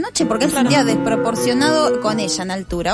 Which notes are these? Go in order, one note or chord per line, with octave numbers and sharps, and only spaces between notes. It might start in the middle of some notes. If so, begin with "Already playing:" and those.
F3
F3
C#3
F3
B3
B2
B2
B3
D#3